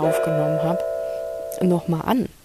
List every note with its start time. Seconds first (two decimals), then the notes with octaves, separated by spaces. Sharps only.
0.02 F#4 A#4 C5 D5 E5